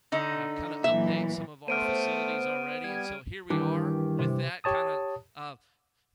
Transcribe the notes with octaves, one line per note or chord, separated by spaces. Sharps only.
D3 D#4
A#2 E3 F#3 E5
A3 B3 C5 F6 D7 D#7
G3 G#6
G2 D#3 E3 G4
C3
G4 C#5 A5 D#6